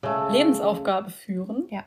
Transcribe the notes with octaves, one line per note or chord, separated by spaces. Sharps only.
C#3 A3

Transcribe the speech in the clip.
Lebensaufgabe führen, ja.